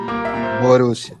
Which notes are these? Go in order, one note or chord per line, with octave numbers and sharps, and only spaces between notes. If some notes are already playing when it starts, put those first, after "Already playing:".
Already playing: A#2 G3 A#5
A#3 D6
E5
A#2
C5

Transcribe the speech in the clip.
Borussia.